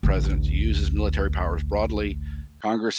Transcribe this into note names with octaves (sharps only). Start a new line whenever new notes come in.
A1 D2